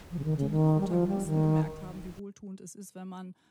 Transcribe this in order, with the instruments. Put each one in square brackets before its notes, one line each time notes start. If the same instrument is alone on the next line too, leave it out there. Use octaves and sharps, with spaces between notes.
[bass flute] F3
C#3
D#3
C#3
D#3
G3
F3
G3
D#3